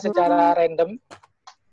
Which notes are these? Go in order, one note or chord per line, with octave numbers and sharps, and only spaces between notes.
G#3
F4
D4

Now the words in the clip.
secara random.